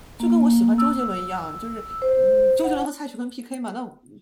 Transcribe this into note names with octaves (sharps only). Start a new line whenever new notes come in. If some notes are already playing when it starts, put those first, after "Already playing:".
A#3
E6
C5
F#5